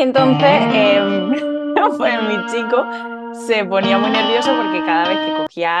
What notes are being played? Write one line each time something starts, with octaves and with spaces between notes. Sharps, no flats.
D#3
D3
D#3
A#3
C4
D4
A#3
G#3
A#3
C4
D4
D#4
D#4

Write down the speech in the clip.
entonces, eh, pues mi chico se ponía muy nervioso porque cada vez que cogía